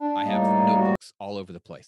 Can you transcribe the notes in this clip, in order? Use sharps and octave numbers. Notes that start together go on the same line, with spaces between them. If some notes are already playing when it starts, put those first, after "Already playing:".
Already playing: D4
A2 G3 A#3 D#4
F#4